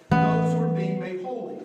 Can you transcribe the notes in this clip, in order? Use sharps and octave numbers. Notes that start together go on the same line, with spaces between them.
E3 A3 B3 C#4